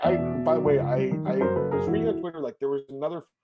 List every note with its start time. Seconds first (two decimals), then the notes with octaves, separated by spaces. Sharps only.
0.03 E2 D5 E5
0.18 B2
0.35 B2
0.49 F#3
0.65 C#2
0.80 C#2
0.96 G3
1.11 D#3
1.26 G3
1.41 F#2 A#4 C5
1.56 F#1 A4 B4
1.71 F#2 G#4 A#4
1.87 E1 E4 F#4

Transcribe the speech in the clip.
I, I by the way, I I was reading on Twitter like there was another